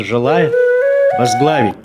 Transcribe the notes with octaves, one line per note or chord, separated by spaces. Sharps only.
A#4
B4
C#5
F#5
G#5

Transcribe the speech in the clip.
желает возглавить